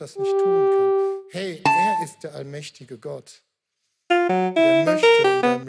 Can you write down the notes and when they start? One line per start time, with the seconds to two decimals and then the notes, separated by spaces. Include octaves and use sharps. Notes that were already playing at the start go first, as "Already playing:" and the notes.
0.18 G4
1.65 A5
4.10 F4
4.29 F#3
4.56 E4
4.87 D#4
5.03 A#4
5.24 G4
5.43 B3